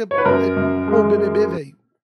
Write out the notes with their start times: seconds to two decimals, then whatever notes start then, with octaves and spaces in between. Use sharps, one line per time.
0.11 C#5
0.18 B4
0.25 F#2 A#4
0.57 F#2
0.88 G#3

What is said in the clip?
é, Pô, o BBB, velho.